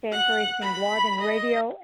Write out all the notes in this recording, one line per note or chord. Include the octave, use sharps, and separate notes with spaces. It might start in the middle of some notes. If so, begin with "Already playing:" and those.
F#5
B5
D#5